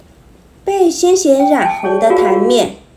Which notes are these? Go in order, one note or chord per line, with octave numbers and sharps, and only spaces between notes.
G5
G5 A5
G#4 C#5 D5
F4 F#4 G#4 A#4 F5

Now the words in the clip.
被鲜血染红的潭面，